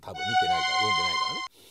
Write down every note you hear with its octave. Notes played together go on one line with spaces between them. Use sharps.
F#5
C6